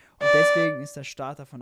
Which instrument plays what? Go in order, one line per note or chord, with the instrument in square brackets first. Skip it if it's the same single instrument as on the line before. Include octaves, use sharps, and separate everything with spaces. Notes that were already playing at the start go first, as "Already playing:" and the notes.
[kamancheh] D5